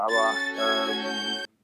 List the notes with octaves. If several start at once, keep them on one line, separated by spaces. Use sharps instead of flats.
C#4 F#4 A4 A6
G#6
G6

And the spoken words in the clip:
Aber ähm